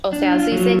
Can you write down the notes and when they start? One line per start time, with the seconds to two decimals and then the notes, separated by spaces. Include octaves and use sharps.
0.13 D4
0.32 F4
0.52 F#3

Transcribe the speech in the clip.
O sea, sí sé